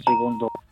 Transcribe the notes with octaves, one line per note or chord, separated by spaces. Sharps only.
A#5